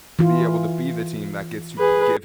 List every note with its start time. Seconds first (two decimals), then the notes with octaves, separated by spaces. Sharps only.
0.19 E3 F4
1.78 G#4 B4